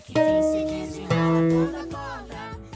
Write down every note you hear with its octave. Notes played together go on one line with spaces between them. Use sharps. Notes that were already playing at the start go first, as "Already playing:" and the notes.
D#4
E3